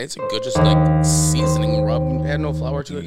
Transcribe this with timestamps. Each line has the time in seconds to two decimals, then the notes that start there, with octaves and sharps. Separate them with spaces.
0.19 C5
0.55 D#2
1.39 C5